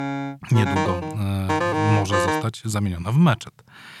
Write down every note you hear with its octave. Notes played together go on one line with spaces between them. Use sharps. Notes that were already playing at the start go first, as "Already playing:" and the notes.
Already playing: C#3
B2
C#3
D#3
F3
D#3
D#3
F3
D#3
F3
D#3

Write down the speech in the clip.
niedługo e, może zostać zamieniona w meczet.